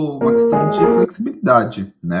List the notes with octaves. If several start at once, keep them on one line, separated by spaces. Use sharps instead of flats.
A#3 A#4
G#3 G#4
G#4
A#3 A#4